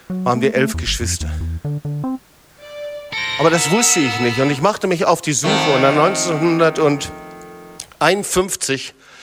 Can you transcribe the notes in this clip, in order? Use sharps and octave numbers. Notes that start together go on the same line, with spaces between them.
F#3
A3
A3
E2
G1
F2
D#2
E2
D3
D3
C4
D5
A4 C5 A#6 D7
B3 A#4 F#5 E6
F2 D#3 A3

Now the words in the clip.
waren wir elf Geschwister. Aber das wusste ich nicht und ich machte mich auf die Suche und dann 1951